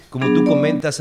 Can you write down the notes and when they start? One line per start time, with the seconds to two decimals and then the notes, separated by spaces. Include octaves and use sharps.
0.22 F#3 B3 D4 G#4
0.46 D5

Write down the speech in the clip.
como tú comentas,